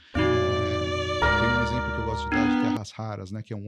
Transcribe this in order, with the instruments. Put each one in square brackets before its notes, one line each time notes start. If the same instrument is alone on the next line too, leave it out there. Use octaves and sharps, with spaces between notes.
[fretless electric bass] F2 A#2 D#3 [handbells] C4 D#4 F#4 [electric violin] D5
[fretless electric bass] D2 G#2 [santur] A#4
[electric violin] B3 [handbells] D4